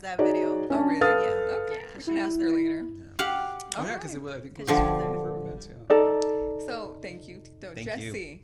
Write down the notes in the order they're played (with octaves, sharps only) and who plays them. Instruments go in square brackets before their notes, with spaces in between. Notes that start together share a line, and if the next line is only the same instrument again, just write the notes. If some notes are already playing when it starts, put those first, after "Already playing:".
[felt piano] D#4 F#4 G#4 C#5 D5
C#4 D4
A4 B4 F5 D#6 F6 A6
[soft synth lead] E4
[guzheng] G4 F5 F#5
D3 F3 G4
[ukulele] D#4 A4 D5